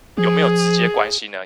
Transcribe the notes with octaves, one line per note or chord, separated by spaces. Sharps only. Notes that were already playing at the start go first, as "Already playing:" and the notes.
F3 G#4